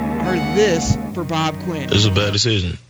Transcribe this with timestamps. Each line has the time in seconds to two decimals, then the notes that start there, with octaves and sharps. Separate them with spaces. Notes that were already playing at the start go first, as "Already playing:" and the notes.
Already playing: D#2 C#3 G#3
0.23 F#5
1.15 F#2 D#3 F#3 D#4